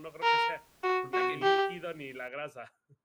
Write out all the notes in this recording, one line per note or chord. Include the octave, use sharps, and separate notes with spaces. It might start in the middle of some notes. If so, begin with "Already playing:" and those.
A#4
F#4
F#4
G4